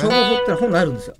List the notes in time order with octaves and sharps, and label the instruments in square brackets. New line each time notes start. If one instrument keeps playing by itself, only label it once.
[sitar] B3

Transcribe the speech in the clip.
消防法って本来あるんですよ。